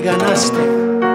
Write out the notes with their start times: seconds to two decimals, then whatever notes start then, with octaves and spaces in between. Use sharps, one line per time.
0.12 F#3
0.20 A2
0.27 G3
0.35 F2
0.43 B2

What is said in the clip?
ganaste